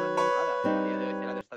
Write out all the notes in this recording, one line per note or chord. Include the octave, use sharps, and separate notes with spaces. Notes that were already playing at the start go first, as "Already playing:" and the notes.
Already playing: D#3 F#3 B4 C#5
B4 C#5
G3 C4 D#4